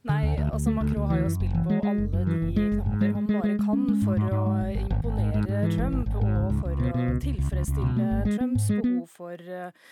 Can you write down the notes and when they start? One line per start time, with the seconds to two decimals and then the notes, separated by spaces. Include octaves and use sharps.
0.09 D3
0.23 D2
0.38 D2
0.53 D2
0.67 A3
0.81 D2
0.97 D2
1.10 E3
1.26 F#2
1.40 F#1
1.55 E3
1.70 G#3
1.83 G#3
1.98 F#1
2.13 F#2
2.27 E3
2.42 F#1
2.56 G#3
2.72 F#1
2.86 G#2
3.01 G#3
3.15 G#3
3.29 G#3
3.44 G#3
3.59 G#3
3.73 C#4
3.88 G#3
4.02 G#2
4.17 G#2
4.31 G#2
4.46 G#3
4.61 G#1
4.75 G#1
4.90 G#1
5.04 G#1
5.18 G#2
5.34 G#2
5.49 G#2
5.63 E3
5.78 G#1
5.92 G#1
6.06 G#1
6.21 G#2
6.35 C#2
6.50 C#2
6.65 C#2
6.80 B2
6.94 B2
7.08 C#2
7.23 C#2
7.39 C#2
7.52 C#2
7.68 C#2
7.82 B2
7.96 A3
8.11 G#1
8.25 G#3
8.41 B3
8.55 G#2
8.69 G#3
8.84 B3